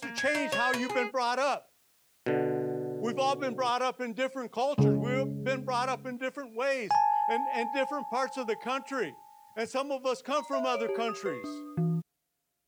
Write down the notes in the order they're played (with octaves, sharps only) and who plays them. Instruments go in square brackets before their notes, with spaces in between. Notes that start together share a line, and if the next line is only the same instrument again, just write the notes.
[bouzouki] A#3
G#5
D#4
C#5
B4
G#4
[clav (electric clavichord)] B2 D3
[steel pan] C#3 G#3
[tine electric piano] G#5 A5
[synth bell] A#5
E5
C#5
G4
D#6
B4
D4
E3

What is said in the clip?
to change how you've been brought up. We've all been brought up in different cultures. We've been brought up in different ways and, and different parts of the country. And some of us come from other countries.